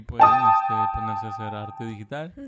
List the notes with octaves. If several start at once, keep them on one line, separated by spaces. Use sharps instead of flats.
G5 A5 D#6